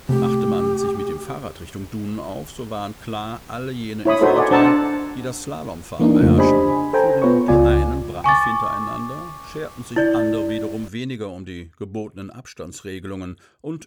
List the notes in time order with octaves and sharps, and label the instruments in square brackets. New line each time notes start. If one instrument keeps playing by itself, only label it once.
[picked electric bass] C3 G#3 A3 [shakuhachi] G4
[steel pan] E4 C#5 B5 D#6
D#4 F#4 A4 C5 C#5
D5 D#5 F#5 G#5
D4 C5 F#5 A5 A#5 E6
[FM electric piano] E3 A#3 D4 D#4
F2 C#3 F3 A3
D4 G4 C5 D#5 G#5 B5
A4 C5 G5 G#5 A#5
B3 F4 B4 C#5 C#6
C#2 C#3 F4 D5 G#5
[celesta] G#5 C#6 D6 A6
E4 D5